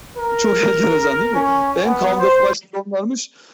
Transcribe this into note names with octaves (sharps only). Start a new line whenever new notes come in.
A#4
C#4
B3
C5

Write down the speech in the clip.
Çok enteresan değil mi? En kavgalı maçlar onlarmış.